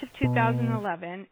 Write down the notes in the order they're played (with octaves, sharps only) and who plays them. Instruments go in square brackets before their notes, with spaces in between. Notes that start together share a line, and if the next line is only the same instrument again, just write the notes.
[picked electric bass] B2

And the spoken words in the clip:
of 2011,